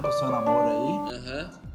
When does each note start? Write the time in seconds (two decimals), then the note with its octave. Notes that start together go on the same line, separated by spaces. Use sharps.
0.04 D5
0.29 C#5
0.46 D4